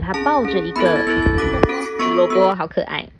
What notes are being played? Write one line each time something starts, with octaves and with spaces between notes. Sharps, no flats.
C#4 G#4 A5
C#4 G#4
B3 E4 A4 B5
G#6
A6
B3 E4 A4 A6
A6
C#4 F#4 A4 D6
C#4 F#4 A4
B3 F#4 A4 C#6
B3 F#4 A4 E6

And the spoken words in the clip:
她抱着一个胡萝卜，胡萝卜好可爱。